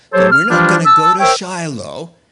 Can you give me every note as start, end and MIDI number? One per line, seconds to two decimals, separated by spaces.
0.14 0.28 54
0.14 0.28 67
0.14 0.28 69
0.14 0.28 72
0.14 0.28 73
0.32 0.47 89
0.51 0.78 52
0.51 0.78 53
0.51 0.78 55
0.51 0.78 62
0.51 0.78 65
0.85 1.13 81
0.85 1.13 88
1.20 1.32 70
1.20 1.32 72
1.20 1.32 73
1.20 1.32 76
1.20 1.32 79